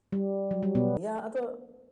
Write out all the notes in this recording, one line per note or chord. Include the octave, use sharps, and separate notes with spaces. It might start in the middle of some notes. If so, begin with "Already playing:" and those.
G3
F#3
G3
B2 B3